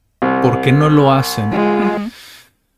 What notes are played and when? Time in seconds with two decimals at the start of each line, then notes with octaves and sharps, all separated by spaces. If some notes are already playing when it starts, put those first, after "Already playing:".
0.22 C2
1.52 G#3 F4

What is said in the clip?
¿por qué no lo hacen? Ujú.